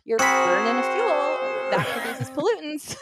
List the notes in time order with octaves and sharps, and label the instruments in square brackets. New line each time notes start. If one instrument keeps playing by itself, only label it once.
[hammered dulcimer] C4 [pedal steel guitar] F#4 G#4 A#4 [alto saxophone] C5 [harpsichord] F#5 B5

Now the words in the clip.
you're burning a fuel that produces pollutants.